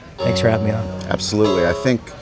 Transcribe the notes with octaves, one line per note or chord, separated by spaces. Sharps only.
F#2 F#3
E4 G#4 C5 C#5